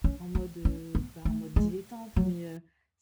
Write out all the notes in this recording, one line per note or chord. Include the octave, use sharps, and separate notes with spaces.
C#4
B3
C#4
B3
A3
G#3
F#3